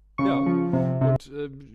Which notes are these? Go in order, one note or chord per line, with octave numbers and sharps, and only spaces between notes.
C#3 C#6
F3
C3
C3